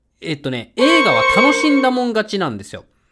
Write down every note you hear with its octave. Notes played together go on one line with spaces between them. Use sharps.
A#4 C5 C#6 C#7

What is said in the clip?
えっ、とね、映画は楽しんだもん勝ちなんですよ。